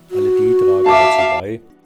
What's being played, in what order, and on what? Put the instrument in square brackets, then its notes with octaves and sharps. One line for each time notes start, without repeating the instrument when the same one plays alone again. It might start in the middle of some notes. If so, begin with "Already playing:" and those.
[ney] F#4
[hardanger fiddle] E5 F5 [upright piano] A5 D6